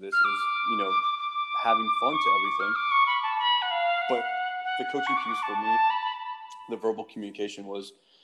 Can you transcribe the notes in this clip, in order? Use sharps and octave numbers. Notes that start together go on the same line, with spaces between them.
F6
D6
D6
D6
D6
C#6
D6
F6
D6
C#6
B5
A5
B5
F#5
F5
F#5
F#5
F#5
C#6
D6
D6
A5
A5
B5
B5